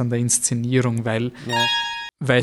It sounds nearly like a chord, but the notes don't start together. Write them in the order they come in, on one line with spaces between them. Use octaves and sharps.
A#6 A#5 G#5 G#6